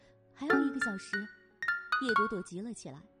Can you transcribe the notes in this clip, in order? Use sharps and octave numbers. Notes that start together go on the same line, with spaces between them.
C#4 A4 F6 A6
F6 A6
F#6 A#6
A#6
F6 A6
D#6 F#6
F#6
C#6 F6